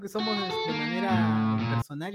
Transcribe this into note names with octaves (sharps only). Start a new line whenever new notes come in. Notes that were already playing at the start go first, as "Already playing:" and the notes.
F#4
F#4
A4
A#3
A2
A#2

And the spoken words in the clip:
que somos de, manera personal